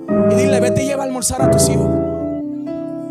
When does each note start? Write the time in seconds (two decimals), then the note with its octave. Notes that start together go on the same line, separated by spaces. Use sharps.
0.08 G#2 E3 G3 D#5
1.38 E2 C#3 E3 G3 E5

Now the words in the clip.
Y dile, vete y lleva a almorzar a tus hijos.